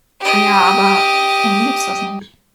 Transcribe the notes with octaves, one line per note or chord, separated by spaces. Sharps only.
G4 D#5